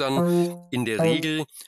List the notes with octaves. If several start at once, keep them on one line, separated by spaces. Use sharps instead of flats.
F3
E3